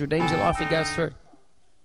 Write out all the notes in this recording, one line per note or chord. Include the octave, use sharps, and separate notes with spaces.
B2 D3 B3 A4 G5 G#5 B5
D3 D#4 E6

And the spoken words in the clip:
redeems your life, he goes through.